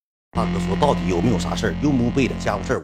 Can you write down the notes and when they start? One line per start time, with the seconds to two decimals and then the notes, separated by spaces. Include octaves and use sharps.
0.35 F1 F3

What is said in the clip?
大哥说到底有没有啥事儿，用不用备点家务事儿？